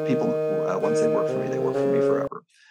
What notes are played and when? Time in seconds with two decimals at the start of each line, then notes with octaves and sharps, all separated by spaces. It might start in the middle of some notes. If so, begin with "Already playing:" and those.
Already playing: D#3
0.82 D#3
1.28 C3
1.74 C#3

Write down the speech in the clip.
People uh, once they work for me, they work for me forever.